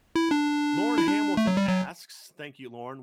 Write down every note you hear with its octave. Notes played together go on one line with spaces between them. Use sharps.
E4
D4
E4
D4
A3
F#3
G3
F#3